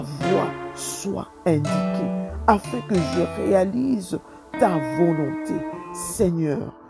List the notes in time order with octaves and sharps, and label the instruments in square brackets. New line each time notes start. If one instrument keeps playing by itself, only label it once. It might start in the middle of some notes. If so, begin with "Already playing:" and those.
[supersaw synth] C#3 F4
[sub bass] A2
[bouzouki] E3 G3 E5 [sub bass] F#3
[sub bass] D2
[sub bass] D3 [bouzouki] F4
[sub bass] F2 [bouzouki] C4 E4
[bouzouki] E3
[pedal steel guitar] D#4
F3